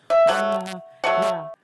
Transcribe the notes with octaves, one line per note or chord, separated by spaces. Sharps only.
E5
F#3 A3 F#5
F#3 A3 F#5